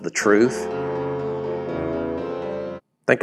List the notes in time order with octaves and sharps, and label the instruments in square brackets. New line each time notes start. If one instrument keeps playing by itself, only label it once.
[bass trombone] F2 [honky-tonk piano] A3
[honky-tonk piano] F#3
C#3
C#3
A3
F#3
[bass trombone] E2 [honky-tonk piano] C#3
[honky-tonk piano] C#3
[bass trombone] F2 [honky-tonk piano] C4
[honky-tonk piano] G3